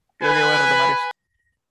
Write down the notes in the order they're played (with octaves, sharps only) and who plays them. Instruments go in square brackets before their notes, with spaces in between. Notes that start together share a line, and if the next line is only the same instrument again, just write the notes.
[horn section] B4 G#5